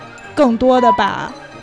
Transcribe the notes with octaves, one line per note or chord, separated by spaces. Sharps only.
B5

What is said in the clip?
更多的把